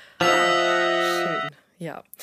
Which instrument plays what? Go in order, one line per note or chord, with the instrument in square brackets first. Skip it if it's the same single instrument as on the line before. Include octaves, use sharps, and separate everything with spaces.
[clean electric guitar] F3 [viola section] D#5 E5 F#5 [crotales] E6 B6 F7